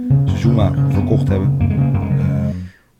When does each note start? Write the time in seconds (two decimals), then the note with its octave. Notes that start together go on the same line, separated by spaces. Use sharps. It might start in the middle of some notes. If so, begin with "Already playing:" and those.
Already playing: B3
0.10 C#3
0.27 F#2
0.44 C#3
0.60 F#2
0.77 C#3
0.90 A#3
0.93 F#2 B3
1.11 C#3
1.28 F#2
1.44 C#3
1.60 F#2 A#3
1.70 G#3
1.77 C#3 A#3
1.94 F#2 A#3
2.02 G#3
2.11 C#3 F#3
2.19 G#3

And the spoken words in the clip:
ze Zuma oh verkocht hebben. Um,